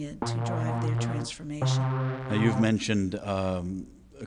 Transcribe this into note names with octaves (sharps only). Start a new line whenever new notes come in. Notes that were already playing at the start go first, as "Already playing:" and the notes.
A#2
C3